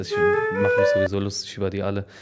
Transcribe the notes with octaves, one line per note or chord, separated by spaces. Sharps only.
G#4
A4
B4
D5